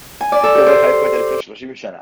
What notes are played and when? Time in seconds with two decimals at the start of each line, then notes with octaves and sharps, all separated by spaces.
0.21 G#5
0.32 D5
0.44 A4
0.55 G4
0.66 C5